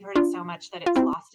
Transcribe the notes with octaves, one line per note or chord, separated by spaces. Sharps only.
D4 F4
F4
C4 E4